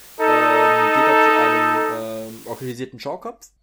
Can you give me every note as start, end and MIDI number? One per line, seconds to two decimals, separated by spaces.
0.21 1.99 63
0.21 1.99 69